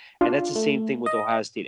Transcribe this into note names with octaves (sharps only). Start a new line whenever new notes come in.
D4 F4
A3
D#5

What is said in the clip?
And that's the same thing with ohio state.